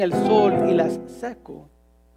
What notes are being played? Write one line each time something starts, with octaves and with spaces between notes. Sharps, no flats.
C3 F3 G#3 B3 F#5
G5
F#5
C3 F3 G#3 B3 F5
E5